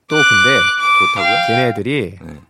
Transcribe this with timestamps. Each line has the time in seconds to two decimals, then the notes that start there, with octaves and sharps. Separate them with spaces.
0.11 D6 F#6
0.79 D6
1.19 F5 G5